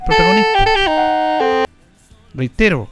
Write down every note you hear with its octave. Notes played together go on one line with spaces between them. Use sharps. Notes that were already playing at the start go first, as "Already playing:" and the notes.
Already playing: F#5
A4
G4 G5
A4
G4
D#4
F#5
C4 A4